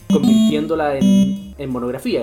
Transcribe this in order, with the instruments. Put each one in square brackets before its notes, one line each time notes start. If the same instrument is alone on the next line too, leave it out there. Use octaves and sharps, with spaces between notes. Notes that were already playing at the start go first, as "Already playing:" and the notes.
[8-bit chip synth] G3
B3
A3
G3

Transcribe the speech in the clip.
convirtiéndola en, monografía,